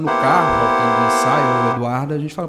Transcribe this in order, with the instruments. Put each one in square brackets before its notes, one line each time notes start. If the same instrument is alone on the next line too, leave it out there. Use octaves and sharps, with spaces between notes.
[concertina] A#3 B3 E4 G4 C5 F#5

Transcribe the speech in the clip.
no carro, voltando do ensaio, eu e o Eduardo, a gente falou,